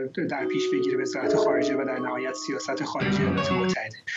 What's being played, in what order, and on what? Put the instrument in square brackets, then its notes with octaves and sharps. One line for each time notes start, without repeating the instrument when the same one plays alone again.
[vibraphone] D#4 F#4
D4 F4 G#4 A4 D#5 E5
D#4
D#4 C#6
[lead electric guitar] D2 G3
F#2
C#5
F#3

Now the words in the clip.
در پیش بگیره وزارت خارجه و در نهایت سیاست خارجی ایالات متحده.